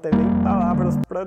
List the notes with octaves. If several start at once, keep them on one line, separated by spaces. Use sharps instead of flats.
F1 G3 A#3
F2
F1
D3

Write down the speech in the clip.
teve nem palavras para